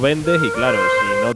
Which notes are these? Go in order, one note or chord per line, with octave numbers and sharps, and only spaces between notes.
A#4
D5
C5
C5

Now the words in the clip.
vendes. Y claro, si no